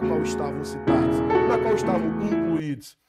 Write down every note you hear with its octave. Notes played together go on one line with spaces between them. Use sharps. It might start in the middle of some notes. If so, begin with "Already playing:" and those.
Already playing: E2 C#3 A3 F#4
E1 E2 C#3 E4
A4
F#4
E2 E3 A3
E4